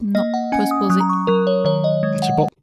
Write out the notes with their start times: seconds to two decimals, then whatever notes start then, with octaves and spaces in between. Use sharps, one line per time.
0.15 A#3 D#5
0.34 F#5
0.52 C#4 G#5
0.71 D#6
0.90 F#3 D#6
1.00 A#5
1.09 C#6
1.27 F#3 A#4
1.47 C#5
1.65 D#3 C#5
1.84 D#5
2.03 G#3
2.22 F#5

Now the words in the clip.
Non, pas se poser. Je sais pas.